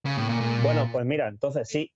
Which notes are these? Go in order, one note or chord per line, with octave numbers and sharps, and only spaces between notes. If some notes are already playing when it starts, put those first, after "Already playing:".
C#3
A2
A#2
A#2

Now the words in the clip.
mm, Bueno, pues mira, entonces sí.